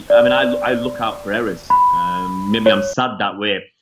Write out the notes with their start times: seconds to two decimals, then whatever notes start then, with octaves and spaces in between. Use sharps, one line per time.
0.10 D5
1.70 B5
2.66 C#5